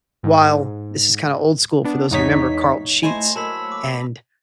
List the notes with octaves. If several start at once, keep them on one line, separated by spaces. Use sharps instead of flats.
G#2
B3 D4
E2 G#2 D#4 C#5 B6
A3 E4 C5 C#5 D#5 G#5
F#3 A#3 A5 B5 E6 B6
D6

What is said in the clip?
while this is kind of old school for those who remember Carleton Sheets and